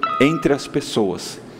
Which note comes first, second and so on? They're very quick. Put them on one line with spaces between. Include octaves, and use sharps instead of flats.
E6 E5 D#6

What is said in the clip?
entre as pessoas.